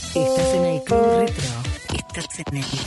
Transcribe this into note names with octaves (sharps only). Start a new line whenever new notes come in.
C4
A#3